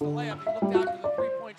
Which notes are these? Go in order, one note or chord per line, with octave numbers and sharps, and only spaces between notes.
D3
E6
E5
G3
F#4
F5
D5
C5